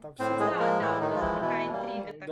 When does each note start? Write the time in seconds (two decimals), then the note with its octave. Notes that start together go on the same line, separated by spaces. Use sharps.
0.19 A2 C4 C5
0.39 G#3 G#4
0.50 F3 G#3
0.60 A#3 A#4
0.81 A2 E3 E4
1.01 D#3 D#4
1.11 F3 G#3 F4
1.21 E3 E4
1.41 B2 E3 E4
1.72 G3 A#3